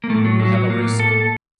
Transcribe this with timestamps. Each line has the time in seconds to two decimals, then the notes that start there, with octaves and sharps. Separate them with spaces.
0.04 A#3
0.10 A2 A3
0.25 F#3
0.40 F#3
0.54 F#3
0.70 A2 A#3
0.99 A4